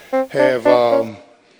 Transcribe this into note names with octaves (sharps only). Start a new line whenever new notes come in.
C4
D4
D4
C#4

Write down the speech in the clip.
have um,